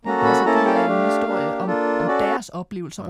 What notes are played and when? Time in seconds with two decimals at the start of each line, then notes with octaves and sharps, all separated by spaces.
0.05 A#3 C#4 F#4 A4 A#5
0.25 B5
0.45 A#3 C#4 E4 A4 A#5
0.56 A5
0.66 G5
0.75 F5
0.86 A3 D4 G4
1.26 A#3 D4 G4
1.67 A#3 D4 F4 A4
2.07 C#4 F#4 A4 D5